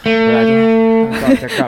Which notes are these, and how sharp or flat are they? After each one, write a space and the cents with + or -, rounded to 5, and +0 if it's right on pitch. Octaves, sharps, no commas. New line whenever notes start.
A3 +40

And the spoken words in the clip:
回来都到底到底在干嘛？